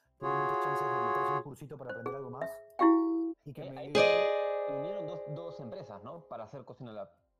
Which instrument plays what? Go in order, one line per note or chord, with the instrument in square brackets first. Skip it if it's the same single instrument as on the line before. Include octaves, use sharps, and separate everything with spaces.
[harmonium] F4 F#4 G#4 C#5
[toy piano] C5
G#4
E5
E4 F#4 G4 F5 G5
[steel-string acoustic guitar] G#4 C5 D5 D#5